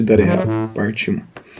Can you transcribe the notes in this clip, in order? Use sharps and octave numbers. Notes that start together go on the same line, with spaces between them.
F#2
F3
F#3
A2